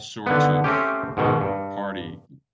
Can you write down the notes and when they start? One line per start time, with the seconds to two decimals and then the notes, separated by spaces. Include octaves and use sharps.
0.26 D3 D#3 B3
0.64 A3 C4 C#4 G4
1.17 G#2 B2 D#3
1.41 G2